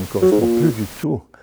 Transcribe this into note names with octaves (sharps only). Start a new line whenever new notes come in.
F#3
G#2
A#2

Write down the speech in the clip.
ne correspond plus du tout